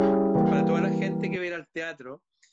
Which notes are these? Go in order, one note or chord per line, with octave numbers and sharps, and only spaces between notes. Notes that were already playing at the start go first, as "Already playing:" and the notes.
Already playing: G3 C#4 E4 G#4
E3 G3 A#3